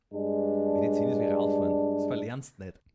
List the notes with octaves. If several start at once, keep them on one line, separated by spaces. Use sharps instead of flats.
G2 G#3 D4